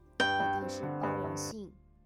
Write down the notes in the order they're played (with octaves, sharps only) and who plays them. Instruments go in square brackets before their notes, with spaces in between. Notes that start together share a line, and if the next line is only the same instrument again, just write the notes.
[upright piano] G2 [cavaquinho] G5
[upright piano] G2
C4
D3
G2
G2